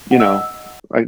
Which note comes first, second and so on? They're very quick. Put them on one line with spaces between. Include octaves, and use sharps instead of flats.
F#5 D#5 E6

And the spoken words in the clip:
you know, it